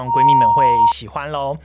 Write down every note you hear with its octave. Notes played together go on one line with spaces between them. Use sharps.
A#5